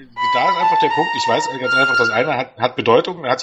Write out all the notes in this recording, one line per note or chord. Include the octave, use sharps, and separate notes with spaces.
B5
A5
A#5
F6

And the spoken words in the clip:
da ist einfach der Punkt, ich weiß ganz einfach, das eine hat, hat Bedeutung, hat